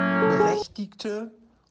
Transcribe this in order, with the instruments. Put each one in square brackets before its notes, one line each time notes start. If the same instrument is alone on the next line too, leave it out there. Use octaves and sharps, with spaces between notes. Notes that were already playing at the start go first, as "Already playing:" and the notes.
Already playing: [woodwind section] A2 F#3 A#3 C#4
[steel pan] A4
G#4